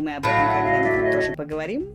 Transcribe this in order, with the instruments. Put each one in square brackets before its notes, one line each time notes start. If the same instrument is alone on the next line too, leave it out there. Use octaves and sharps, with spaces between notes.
[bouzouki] A2 F#3 A3 [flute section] D#5 F5
[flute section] E5 F#5
D#5 F5
F5
D5 E5
C#5 D#5
D#5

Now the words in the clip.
мы об этом когда-нибудь тоже поговорим.